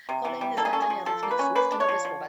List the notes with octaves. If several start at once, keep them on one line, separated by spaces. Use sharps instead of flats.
C3
E3
G3
A#3 A4
G#4
C#4 A4
G#4
F3
F3 A4
A#3
B4
C#4
A#3 B4
D4
C#5
F3
F3